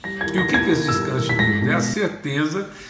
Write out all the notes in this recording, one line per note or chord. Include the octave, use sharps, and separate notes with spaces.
G3 A#6
G#6
D#3
A#6
B3
G#6
D#3
E6
G3
D#3
B6
G#3 A#6
B2